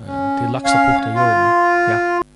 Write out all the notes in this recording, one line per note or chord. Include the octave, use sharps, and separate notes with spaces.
C#4
C#4 C#5 F5
F4